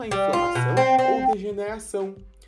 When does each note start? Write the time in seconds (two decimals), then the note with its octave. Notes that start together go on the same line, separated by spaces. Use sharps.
0.11 G3
0.33 F4
0.55 B2
0.77 C4
0.99 C4